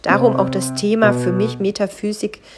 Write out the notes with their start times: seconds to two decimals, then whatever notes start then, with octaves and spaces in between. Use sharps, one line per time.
0.10 C3 C4
1.02 B2 B3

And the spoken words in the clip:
Darum auch das Thema für mich Metaphysik